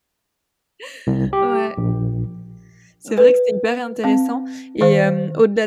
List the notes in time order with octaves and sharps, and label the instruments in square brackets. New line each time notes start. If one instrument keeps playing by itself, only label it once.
[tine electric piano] C2
G4
A#1
[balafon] B4
C4 F5
D#3 C5 F5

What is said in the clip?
ouais, c'est vrai que c'est hyper intéressant. Et au-delà